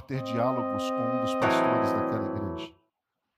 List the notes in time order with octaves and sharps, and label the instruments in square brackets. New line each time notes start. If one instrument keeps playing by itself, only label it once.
[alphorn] C4 [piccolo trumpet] D#5
[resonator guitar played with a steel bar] A2 E3 F#3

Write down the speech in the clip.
ter diálogos com um dos pastores daquela igreja.